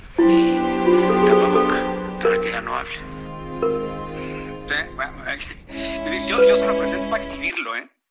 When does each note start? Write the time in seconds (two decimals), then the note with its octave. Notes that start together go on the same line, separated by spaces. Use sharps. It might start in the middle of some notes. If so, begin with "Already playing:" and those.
0.18 F#3 B3 D4 E4 G4 C5
0.86 F4
1.10 A4
1.23 G#4
1.32 A4
1.55 A4
2.25 A#4
2.93 D#3 G#3 C4 F4
3.62 A#4
5.69 G#3 C#4 E4
6.38 B4